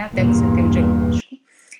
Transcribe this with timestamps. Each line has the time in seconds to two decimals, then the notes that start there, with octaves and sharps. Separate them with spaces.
0.14 E2 G2 A#2